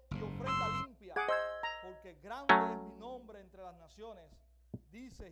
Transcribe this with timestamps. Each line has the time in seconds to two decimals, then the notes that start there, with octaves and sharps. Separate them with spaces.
0.11 F#1 G#2
0.46 C6 E6
1.16 G#4 F#5 D6 G#6
1.28 C5 D#5 E6 G#6
1.63 A#5
2.49 F#3 A3 C#4